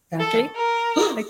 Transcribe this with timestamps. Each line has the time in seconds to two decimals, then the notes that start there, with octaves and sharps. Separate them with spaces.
0.20 A4
0.56 A#4